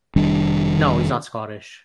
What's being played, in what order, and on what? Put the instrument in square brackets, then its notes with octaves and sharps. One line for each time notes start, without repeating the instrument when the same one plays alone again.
[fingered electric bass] F1 D#3 G3 D4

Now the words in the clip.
No, he's not Scottish.